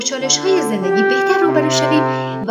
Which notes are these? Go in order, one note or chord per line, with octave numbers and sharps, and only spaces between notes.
D3
G4
C3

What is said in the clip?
چالش های زندگی بهتر روبرو شویم و